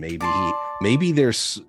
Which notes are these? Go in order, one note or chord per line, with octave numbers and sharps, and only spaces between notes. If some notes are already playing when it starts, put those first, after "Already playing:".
D5 A5 C6